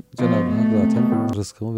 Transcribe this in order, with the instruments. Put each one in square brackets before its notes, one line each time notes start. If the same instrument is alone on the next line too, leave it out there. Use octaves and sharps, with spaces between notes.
[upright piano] B2 [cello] F3
[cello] A3
[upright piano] C3
B2
A2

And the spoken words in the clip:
Cenab-ı Hak zaten rızkımı